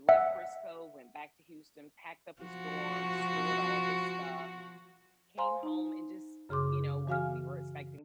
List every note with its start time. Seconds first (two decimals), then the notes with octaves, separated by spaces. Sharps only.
0.09 E5 F#5
2.41 F3 F#4
5.38 C5 F5 G#5 A#5 C6
5.63 D#4
6.49 F#2 C#3 G#4 C6 D6
7.07 E3 F#4 F5 G#5 F6